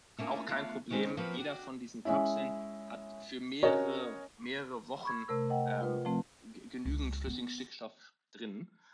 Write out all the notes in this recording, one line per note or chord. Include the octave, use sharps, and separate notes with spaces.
A3 A#3 C#4 D4 E4 F4
A3 B3 D4 F4
D#3 G3 G#3 C4 C#4 D#4
F3 F#3 A#3 C4 C#4 B4
D4 F#4 G4
G#3 C#4 E4
C#4 F#4 A#4 C#5 D#5
B5 C#6 G#6
C3 A3 A#4 E6
D#5 F#5 G5
F4 B4
F3 A3 C4
C#2
B3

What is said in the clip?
auch kein Problem. Jeder von diesen Kapseln hat für mehrere, mehrere Wochen ähm, genügend flüssigen Stickstoff drin.